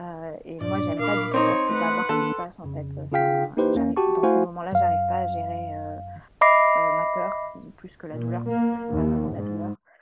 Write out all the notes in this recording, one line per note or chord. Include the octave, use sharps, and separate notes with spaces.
G2 A#2 D4 D5
A#2 A#4 F5 B5 D6
C4 D#4 C#5 C6
A3 B4 F#5
D#3 A#3 D4 A4
F2 C#3
C#3 F4 G#4 F5 G5 B6
A#3 D#4 E4 G4 B4 C5
E2 A#3 C#4
F#4 G4 A5 C#6
A3 E4 F#4 C5 F5 G#5
F#2 F5
D#5 E5 B5 D6 A#6 C7
A#2
A#3
D#2
G#2